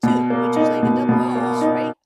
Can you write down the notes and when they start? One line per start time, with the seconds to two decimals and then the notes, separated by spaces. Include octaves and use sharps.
0.03 B2
0.30 A#3
0.56 D#4
0.83 B2
1.09 B2
1.35 A#3
1.61 D#4